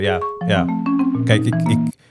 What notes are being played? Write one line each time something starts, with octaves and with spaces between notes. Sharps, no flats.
G#4
C#6
F3
C4
A3
C#4
C4
A#2
D#4
E3
A#3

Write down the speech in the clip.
Ja, ja. Kijk, ik, ik,